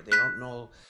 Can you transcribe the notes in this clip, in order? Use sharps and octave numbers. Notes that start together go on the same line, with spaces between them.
F#6 B6